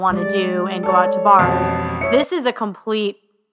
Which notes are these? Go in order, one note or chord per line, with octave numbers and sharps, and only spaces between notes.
G3 G#3 D5
A4 C#5
A1 F2 B2
C#5 E5 C#7